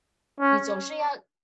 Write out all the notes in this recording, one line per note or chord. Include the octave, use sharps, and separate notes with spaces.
C#4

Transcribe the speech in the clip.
你总是要